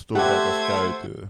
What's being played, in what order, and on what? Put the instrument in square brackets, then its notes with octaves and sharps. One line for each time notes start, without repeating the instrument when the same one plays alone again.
[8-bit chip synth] A3 G#6 [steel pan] G4 [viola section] C5 E5 [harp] F#5